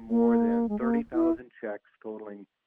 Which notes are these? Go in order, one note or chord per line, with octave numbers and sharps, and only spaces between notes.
A#3
G#3
A#3
E4